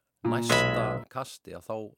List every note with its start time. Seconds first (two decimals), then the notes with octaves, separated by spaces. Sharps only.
0.25 A#2
0.49 B1 G#3 E5 B5